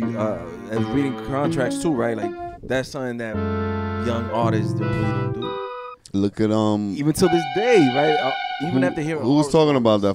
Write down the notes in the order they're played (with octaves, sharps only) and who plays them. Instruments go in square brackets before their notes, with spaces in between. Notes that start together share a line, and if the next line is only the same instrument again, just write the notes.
[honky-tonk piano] A#2
A2
E3
C#4
F4
[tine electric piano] F#2 G#3 [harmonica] A3 F4 [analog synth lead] A4
[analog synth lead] C5
[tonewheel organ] A2 C3 [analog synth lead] F3 [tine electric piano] E4
[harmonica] B4 E5
[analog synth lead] G4
[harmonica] B4 [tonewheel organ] D#6
[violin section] F#5 G5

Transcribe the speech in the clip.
uh, as reading contracts too, right? Like that's something that young artists don't really don't do, Look at um. even till this day, right? Uh, even who, after hearing who was talking about that?